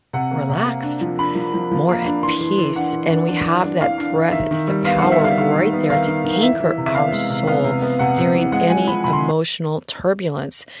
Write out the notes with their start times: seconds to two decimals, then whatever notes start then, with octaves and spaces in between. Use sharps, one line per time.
0.13 C3 F#5
0.31 A#3
0.49 C3
0.66 A#3
0.83 D4
1.01 F3
1.19 D4 B5
1.35 F3
1.54 F3
1.71 F3
1.89 A#3
2.06 D4
2.23 E3 C6
2.41 E3
2.58 E3
2.76 D4 F#5
2.93 E3
3.11 D4
3.28 D4
3.45 E3
3.63 D4
3.81 E3 F5
3.98 D4
4.15 E3
4.32 D#3 E5
4.51 D#3
4.68 G3
4.85 B3 F5
4.98 D#3 F#5
5.12 E5
5.20 G3 F5
5.38 D#3 F5
5.55 D#3
5.73 B3
5.90 D#3 F5
6.08 D#3
6.24 D#3
6.43 E3 E5
6.60 E3
6.78 C3
6.86 E5
6.95 B3 F5
7.12 G#3
7.30 C3
7.47 B3 F5
7.64 C3
7.82 B3
7.99 C3 F#5
8.17 C3
8.35 E3
8.52 G#3 F#5
8.70 F3 G#5
8.87 F3 B5
9.04 C3 B5
9.13 C6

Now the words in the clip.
relaxed, more at peace. And we have that breath, it's the power right there to anchor our soul during any emotional turbulence.